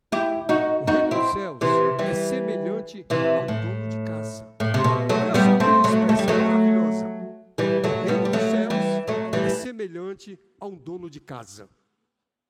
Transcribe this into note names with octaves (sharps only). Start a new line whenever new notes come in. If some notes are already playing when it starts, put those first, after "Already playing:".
E4 G4
D#4 F#4
D#4 F#4
C4 E4
C3 E3
E3 G3
C3 E3
A2
A2
C3
B2
F#3 A3
G3 B3
A3 C4
F#3 A3
A3
G3
F#3 A3
E3 G3
F#3 A3
G3 B3
G3
F#3 A3
E3 G3
F#3 A3
E3 G3